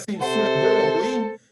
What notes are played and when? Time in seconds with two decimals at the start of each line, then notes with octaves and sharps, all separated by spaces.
0.21 C3 A4 C5 F#5
0.64 A#4